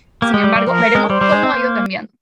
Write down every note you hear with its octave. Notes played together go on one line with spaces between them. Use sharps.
A#3 G4
G#3
G3
G3
F3 A#4
G#3
G3 C5
G3
G#3
C4
A#3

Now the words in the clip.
Sin embargo, veremos cómo ha ido cambiando.